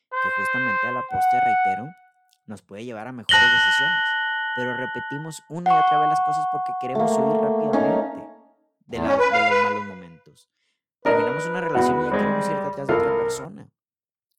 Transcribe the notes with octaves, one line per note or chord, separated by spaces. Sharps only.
C5
F#5
A5 F#6 A#6 F#7 G7
F#5 C#6
A3 A#3
C#4 D#4
E2
C#4
B4
F5
B4
D4 A#4 B4 D#5
E2 F#4
G3 G#3 C4
C2 F4 A4 A#4